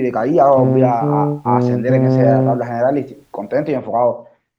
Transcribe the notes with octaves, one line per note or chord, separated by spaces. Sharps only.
C3
D3
B2
C3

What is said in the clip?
de caída, ahora a, a, ascender en esa tabla general y contento y enfocado